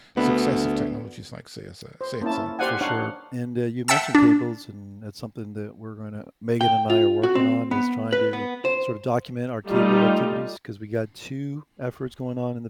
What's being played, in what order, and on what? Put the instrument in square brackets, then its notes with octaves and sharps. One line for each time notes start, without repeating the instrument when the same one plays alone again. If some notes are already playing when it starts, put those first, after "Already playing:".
[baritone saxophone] D2 [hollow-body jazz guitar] B3
[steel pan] C5
A#3 C#4 E4 A5
G4 C5 D5 F5 F#5 G#5
D4 D#4 C#5 F5 F#5
[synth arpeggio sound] E5 F#5 G5 A5 E6
D4
[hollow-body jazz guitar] G5
F4
F#4
C4
B3
B4
B3
C5
[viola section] G3 A3 D#4 F4 G4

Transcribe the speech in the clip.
success of technologies like CSL, CXL. For sure. And uh, you mentioned cables, and that's something that we're going to, Megan and I are working on, is trying to sort of document our cable activities because we got two efforts going on in the